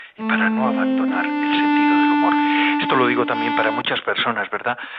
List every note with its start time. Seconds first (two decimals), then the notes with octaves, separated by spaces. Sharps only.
0.19 A3
0.63 C4
1.08 D4
2.85 D4
3.30 D4